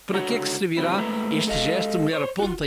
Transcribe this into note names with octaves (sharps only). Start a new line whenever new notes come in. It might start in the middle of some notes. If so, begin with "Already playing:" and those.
C#2 D3 F#4 C#5 F#5 A#5
D#2 C3 F#3 C4 E4
G#2 A3 A#3 B4 E5 A#5
G#3 A4 D#5 F5
C5 C#5
F4 F#4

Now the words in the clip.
para que é que servirá este gesto de molhar a ponta